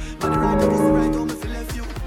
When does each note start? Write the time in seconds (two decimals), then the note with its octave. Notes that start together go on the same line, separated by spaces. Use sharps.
0.23 D#2 E6
0.42 G#3 A#5
0.53 C#5
0.61 D#2 B4
0.80 D#3 C#5